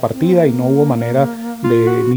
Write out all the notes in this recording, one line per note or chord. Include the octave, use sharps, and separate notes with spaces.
C4
A#3
F4
F#4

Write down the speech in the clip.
partida y no hubo manera de ni